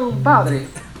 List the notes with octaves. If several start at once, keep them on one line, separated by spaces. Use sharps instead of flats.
C3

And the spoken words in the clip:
de un padre,